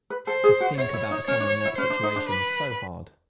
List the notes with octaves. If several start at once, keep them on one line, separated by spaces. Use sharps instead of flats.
B4
A4 C5
G#4
F#4
E4 C#5
E4
D#4
C#4 C#5
D4
E4
C#4 C5
D4
D#4
D4
B4